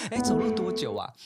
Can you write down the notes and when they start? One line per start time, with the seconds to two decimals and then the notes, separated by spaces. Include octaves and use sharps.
0.16 B3
0.27 A3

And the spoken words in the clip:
哎，走路多久啊？